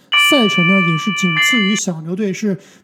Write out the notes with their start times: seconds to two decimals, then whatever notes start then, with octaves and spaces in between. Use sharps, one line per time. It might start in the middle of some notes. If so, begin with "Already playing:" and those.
0.12 D6 A6 D7 F#7
1.36 D6 A6 C7 F#7